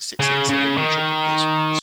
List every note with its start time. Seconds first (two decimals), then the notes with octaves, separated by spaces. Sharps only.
0.20 C#3
0.49 C#3
0.78 D#3